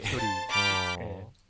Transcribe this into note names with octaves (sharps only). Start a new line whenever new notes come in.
C5 A5
A5 B5 D6 F6 G6 B6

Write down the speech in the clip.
一人、 えー、